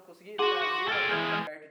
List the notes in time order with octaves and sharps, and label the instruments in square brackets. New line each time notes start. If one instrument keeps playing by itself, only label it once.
[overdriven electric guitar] F#4 F#5 [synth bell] G#4 C6 D6
[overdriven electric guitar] F#4
[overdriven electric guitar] A4 G5 [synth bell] F6 G#6
[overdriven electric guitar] E3 G#3 [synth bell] F6 G6 G#6